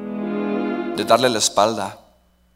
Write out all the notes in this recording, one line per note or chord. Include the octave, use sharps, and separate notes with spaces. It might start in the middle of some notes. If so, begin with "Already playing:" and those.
Already playing: E3 G#3 B3 D4
F4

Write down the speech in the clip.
de darle la espalda.